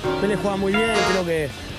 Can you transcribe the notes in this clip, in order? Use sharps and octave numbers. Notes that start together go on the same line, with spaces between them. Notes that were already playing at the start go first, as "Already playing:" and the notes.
D#3 F3 C#4 F#4 G#4 D5
B4 F5 B5
F#3 G#3 A#3 A4 D#5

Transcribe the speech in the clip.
Vélez juega muy bien, creo que